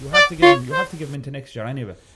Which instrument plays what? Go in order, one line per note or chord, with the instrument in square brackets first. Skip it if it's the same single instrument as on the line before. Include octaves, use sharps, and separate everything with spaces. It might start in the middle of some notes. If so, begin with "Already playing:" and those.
[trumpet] D5
[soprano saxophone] F4 [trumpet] C#5
[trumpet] C5